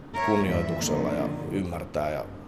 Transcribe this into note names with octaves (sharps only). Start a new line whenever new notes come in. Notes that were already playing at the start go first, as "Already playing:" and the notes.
A#4 C#5 E5
E2 G2 E3 F3 E5
F2 A#2 D3 D#3